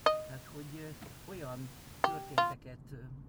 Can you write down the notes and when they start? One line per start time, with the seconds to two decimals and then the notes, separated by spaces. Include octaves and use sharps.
0.06 D#5
2.04 G4
2.38 F4